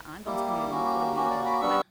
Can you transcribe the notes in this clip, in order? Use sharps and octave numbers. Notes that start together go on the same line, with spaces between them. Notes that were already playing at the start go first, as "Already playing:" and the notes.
G3 A#3 E4 G4
A#3 C#4 F#4
G4
G4
A#3 C#4 F#4 G4
D5 F#5
B5 D6
G3 B3 D4 C#6 E6